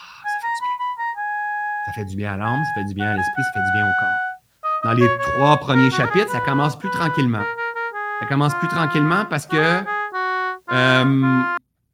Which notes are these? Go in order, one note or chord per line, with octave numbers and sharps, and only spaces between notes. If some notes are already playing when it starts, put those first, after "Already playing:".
G#5
A#5
B5
B5
A#5
G#5
G#5
F#5
G#5
F#5
F#5
D#5
D#5
C#5
C#5
A#4
F#4
A#4
G#4
B4
B4
A#4
A#4
A#4
G#4
F4
F#4
G#4
G#4
F#4
F4
F4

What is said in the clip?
ça fait du bien. Ça fait du bien à l'âme, ça fait du bien à l'esprit, ça fait du bien au corps dans les trois premiers chapitres, ça commence plus tranquillement. Ça commence plus tranquillement parce que euh,